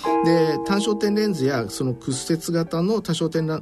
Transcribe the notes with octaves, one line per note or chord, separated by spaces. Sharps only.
E4 A#4 G#5 C6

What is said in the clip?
で単焦点レンズやその屈折型の多焦点